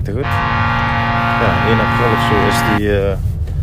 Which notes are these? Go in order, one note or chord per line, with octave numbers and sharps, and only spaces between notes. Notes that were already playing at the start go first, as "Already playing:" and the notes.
A#2 C#3 F3